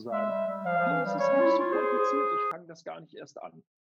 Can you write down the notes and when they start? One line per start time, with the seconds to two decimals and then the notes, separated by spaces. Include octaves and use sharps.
0.12 G#3 E5
0.30 G3
0.48 G3
0.65 F3 F5
0.78 F3
0.92 E3
1.05 G3
1.19 G3 C#5
1.32 C#4
1.40 F4
1.45 E4
1.59 F4
1.72 G#4 C5
1.98 G#4